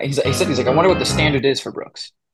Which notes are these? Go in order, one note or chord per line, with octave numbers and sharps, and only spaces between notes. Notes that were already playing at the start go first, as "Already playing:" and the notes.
G1 D#5
G#3
D#3 D5
F2 C5
C2 G#4